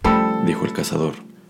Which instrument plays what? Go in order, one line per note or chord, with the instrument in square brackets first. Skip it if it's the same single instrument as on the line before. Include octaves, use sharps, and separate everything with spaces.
[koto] F3 G3 [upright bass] A3 C#4 [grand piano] A4 B5 E6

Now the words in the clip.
dijo el cazador.